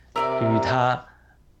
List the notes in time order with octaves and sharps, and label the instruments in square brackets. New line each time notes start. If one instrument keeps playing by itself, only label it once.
[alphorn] C3 [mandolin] A#4 B4 D5 [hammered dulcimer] E5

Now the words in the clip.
与他。”